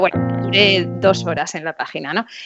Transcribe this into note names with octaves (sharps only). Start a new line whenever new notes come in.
A#2 F3 C4
A#2 F3
A#2 F3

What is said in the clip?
bueno, duré dos horas en la página, ¿no?